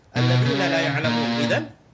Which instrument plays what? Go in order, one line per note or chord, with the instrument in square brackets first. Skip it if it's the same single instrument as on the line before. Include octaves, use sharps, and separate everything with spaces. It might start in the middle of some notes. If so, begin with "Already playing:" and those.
[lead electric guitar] B2
C#3
A#2